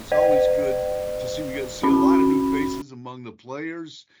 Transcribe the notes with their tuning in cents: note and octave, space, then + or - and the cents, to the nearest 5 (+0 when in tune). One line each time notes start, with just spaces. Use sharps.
C5 -40 D#5 -45 G5 -40
C#4 -25 F#4 +5 B5 +0